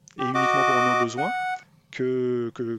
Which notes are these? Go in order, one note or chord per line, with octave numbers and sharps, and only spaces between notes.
G4
F#4 D#5 D6
F#5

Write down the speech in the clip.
et uniquement pour nos besoins, que,